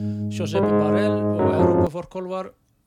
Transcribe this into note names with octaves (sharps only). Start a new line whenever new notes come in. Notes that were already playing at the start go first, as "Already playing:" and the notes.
Already playing: G#2 G#3
G3
G#2 G#3
F#2 F#3
F2 F3